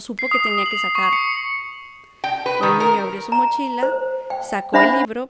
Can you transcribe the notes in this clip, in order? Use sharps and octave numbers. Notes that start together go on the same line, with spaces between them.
C7
D#6
D#6
F#7
C#6
C#7
G5
B4
D#3
A#4
A#5
C5
G5
D4 C5 E5 F#5 B5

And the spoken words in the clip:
supo que tenía que sacar. O el niño abrió su mochila, sacó el libro,